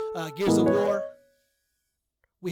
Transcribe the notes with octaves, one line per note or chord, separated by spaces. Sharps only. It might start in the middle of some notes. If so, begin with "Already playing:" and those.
Already playing: A4
A2 E3 G#3 B3 A#4
B4 C#5
C#5 D#5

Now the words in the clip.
Uh, Gears of War. We